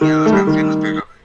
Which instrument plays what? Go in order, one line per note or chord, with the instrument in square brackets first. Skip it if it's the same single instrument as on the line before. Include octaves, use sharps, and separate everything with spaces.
[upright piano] D#3
A3
G3
D#3